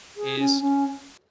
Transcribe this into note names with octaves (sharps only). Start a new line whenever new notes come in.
G#4
C#4
C#4